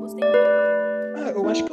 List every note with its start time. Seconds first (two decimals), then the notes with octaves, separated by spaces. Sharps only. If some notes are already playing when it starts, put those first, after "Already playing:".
Already playing: A3 D4 G4
0.22 D5
0.34 B4
0.45 D5
1.42 B3 E4 A4